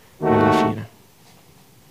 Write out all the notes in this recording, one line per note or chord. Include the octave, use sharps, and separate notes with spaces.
D#2 D#3 A3 D#4 F#4